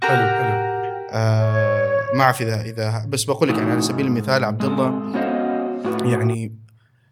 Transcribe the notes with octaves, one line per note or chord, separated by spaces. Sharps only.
F#4 G4 A#4
C#5
B2 E3 A3 D#4 F#4
G#2
G#3 C4 A4
B3 C#4 F#4 C5 D#5 F5
A2 F#4 B4